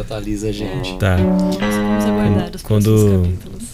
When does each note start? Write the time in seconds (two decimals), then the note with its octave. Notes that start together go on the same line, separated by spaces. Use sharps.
0.57 F#2
1.17 F#3 D4
1.62 G#2 G#3 B6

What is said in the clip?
atualiza a gente. Tá. Vamos, vamos aguardar Quando- os quando- próximos capítulos.